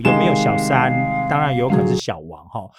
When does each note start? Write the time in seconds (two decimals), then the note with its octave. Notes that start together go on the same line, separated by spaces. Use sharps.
0.05 C3 D#3 G3 G#3 G4 F5 E7
1.70 C2 D3 F3 F#3 G#4 F5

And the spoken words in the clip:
有没有小三？当然有可能是小王哈、